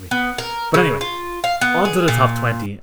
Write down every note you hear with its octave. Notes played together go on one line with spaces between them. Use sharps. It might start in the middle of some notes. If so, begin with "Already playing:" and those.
B3
A#4
C#3
F4
F5
B3
G#4
A#2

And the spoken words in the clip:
be. But anyway, on to the top 20.